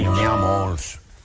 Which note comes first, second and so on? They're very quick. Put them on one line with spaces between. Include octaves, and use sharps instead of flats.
E4 D#5 D5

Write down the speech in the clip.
N'hi ha molts.